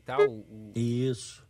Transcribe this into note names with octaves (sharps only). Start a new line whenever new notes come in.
G#4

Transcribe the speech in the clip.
tal. O, isso.